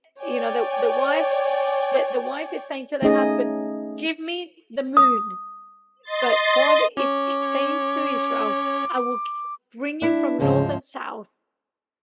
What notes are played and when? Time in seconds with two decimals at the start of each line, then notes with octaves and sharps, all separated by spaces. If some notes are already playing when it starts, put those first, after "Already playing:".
0.20 C#5 D5 G5 G#5
3.02 A3 C#4 D#4 G#4 D#5
4.97 D#6
6.02 D#5 C6 A6
6.97 C#4 C#5 D6
10.02 D4 E4
10.40 D2 G#2 C#3 F3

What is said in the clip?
you know the, the wife the, the wife is saying to the husband, give me the moon. But God is saying to Israel, I will bring you from north and south.